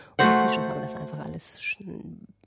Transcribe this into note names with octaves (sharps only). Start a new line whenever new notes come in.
A3 F#4 C5 F#5